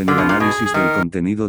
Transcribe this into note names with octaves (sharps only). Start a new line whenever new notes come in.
D3 F4
B2
A#2
B2 G#4
G#4
D#3 A#4